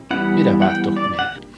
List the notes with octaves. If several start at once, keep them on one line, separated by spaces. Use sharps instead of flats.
E3 G3 B3 E4 F#5
F#5
G5
D5
F#5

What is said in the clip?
Mire vártok még?